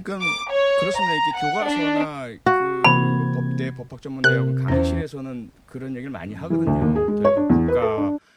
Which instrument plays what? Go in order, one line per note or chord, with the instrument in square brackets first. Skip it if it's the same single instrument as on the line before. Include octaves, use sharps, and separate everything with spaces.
[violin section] D6
C#5
A#5
F#5
D4
[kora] F#4
[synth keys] C3 G#6 [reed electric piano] E3 A#3 C4 [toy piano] B5
[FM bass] C3 [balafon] A#4 [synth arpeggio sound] F#6
[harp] E2 [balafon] C#4 C5
[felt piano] E3
D2
D#2
G#4
G#3
C#5
D4
E2
B4
A4
D4